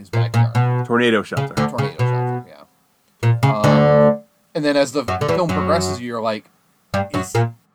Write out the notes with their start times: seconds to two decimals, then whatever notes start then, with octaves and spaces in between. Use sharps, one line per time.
0.13 A#2
0.34 A#2
0.55 B2
1.37 C#3
1.57 D2 D3
1.78 C#3
1.99 B2
3.23 A#2
3.43 C#3
3.64 D2 D3
5.08 F#2 F#3
5.21 D3
5.28 E2 E3
5.49 F#2 F#3
6.94 G2 G3
7.14 F#2 F#3
7.35 A#2 A#3